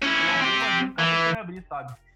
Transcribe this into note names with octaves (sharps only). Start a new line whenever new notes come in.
C#4 E4
C4 G4
E3